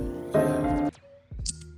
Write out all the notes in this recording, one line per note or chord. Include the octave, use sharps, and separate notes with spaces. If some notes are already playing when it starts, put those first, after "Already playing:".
Already playing: C3 F3 A#3 D4
D#2 D3 A3 C4 D#5
F5